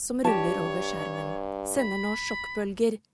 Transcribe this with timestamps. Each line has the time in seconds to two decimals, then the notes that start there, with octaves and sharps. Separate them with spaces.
0.25 G2 G4 C#5 A5
1.79 B5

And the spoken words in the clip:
som ruller over skjermen, sender nå sjokkbølger